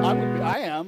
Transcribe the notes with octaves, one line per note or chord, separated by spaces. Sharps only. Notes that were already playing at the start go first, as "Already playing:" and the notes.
Already playing: B2 G#3 B3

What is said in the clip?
I would be. I am.